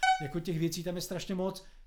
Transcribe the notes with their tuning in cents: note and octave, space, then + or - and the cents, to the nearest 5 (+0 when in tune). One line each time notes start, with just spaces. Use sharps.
F#5 +30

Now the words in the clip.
Jako těch věcí tam je strašně moc.